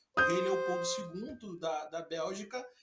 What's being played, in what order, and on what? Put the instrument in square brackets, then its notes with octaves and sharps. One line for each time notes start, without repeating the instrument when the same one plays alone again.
[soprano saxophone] C5 [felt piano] D#6 G6